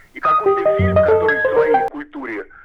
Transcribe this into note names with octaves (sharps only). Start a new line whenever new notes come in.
D#6
G4
D#5
F#2
D#5
A4
G#6
C5
A#4
G5